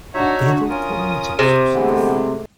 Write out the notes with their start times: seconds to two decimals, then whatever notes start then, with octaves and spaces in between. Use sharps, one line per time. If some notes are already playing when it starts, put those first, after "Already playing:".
0.14 D4 D#4 F#4 C#5 E5
0.70 C#4 F4 A#4 D#6
1.39 C3
1.74 D3 E3 G#3 A3 B3